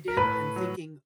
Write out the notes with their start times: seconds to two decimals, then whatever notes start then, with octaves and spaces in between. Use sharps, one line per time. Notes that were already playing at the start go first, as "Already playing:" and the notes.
0.08 A#4
0.16 A2 B4
0.56 F#3